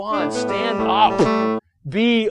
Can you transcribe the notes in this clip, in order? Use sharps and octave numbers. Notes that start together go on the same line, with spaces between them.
D4
A2
B3
G3
B3
A2 A3
G3
A3
A2